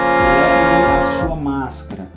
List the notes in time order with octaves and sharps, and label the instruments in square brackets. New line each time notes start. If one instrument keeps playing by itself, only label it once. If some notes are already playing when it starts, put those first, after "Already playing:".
Already playing: [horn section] C#3 F3 A#3 C#4 F4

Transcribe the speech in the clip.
leve a sua máscara.